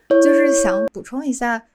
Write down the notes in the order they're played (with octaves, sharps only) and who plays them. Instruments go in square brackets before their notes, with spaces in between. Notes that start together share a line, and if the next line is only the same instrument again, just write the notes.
[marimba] E4 [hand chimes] C#5
[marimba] E4